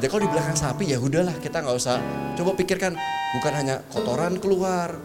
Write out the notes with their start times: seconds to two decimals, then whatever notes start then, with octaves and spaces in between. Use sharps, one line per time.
0.21 D3 E3 A3 A4
1.23 B3
1.94 C#2 E3 F#3 G3 B3 G#5
2.94 G5 A#5
3.96 F2 G#3 A3 A#4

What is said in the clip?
aja. Kalau di belakang sapi ya udahlah kita nggak usah. Coba pikirkan bukan hanya kotoran keluar,